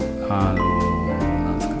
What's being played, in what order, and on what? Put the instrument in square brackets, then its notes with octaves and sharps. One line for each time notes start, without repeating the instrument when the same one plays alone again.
[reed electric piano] A3 A4 [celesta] C6 B6
[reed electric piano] F#2 C3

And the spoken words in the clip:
あのなんですか。